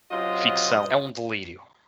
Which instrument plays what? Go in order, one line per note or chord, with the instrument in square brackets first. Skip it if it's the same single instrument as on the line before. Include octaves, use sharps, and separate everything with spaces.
[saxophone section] C3 C4 D#5 [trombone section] F#3 C#4 F4